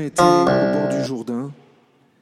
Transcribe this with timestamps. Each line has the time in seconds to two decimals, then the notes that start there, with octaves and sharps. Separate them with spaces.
0.19 F3
0.47 C2